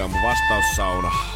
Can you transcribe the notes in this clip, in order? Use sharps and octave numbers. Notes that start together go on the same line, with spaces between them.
A5
C#6